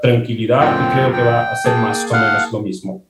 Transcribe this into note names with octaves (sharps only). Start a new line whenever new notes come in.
F#2 A#2 D3 C4 G5
G5
A#3 G#4 A5
F5 F#5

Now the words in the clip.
tranquilidad y creo que va a hacer más o menos lo mismo.